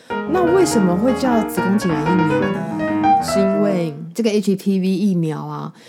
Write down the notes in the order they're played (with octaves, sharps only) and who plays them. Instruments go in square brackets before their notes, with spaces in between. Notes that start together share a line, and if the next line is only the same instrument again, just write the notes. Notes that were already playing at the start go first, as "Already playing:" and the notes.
[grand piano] G#3 A#4
E1
B4
C#3 A#4
D#2 G#4
G#3 A#4
E1
C#4 G#4
B1
G#4
A#3
A#2 A#4
C#4
C#5
B1
G#2 A#4
A#4
G#2
B4
G3 C#5
E3
G#2
D#5
G#2
A#3 G5
E2
E5
G3
D#3
A#3